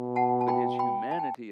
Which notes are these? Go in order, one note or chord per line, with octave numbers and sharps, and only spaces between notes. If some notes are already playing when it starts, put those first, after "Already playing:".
Already playing: B2
F#5 A5
A5
G5 B5
G5 B5
A5
G5